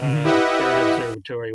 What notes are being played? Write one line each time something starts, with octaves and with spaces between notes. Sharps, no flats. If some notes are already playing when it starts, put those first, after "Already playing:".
E4 G4 B4 D#5 E5 F#5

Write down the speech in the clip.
mm-hmm. bird observatory,